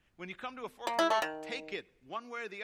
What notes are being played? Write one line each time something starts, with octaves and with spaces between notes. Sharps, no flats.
A#3
E4
A3
D#3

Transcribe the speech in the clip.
When you come to a fork in the road, take it one way or the